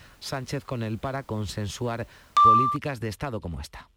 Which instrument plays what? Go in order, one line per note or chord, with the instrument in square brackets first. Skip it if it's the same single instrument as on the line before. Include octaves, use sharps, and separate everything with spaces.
[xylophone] D6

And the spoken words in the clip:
Sánchez con él para consensuar políticas de Estado como esta.